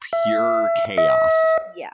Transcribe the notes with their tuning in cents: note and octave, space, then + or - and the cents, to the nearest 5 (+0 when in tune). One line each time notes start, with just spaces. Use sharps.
E5 +25
E5 -40